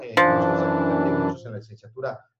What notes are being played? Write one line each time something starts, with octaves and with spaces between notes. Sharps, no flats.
F#2 E3 F3 D4